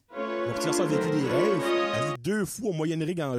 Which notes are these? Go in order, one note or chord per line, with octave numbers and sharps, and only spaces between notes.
A3 C#4 F4 B4 C#5
A3 D4 F4
D#3 F#3 A3 A#4 C5
F3 A3 D4 F4 B4 C#5
G#3 C#4 F4 C#5 D#5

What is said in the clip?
mon petit garçon a vécu des rêves, a vu deux fois au Moyen Rig en